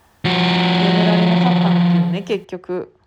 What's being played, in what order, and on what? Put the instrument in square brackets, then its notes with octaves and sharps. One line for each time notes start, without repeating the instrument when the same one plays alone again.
[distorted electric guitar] F3 F#4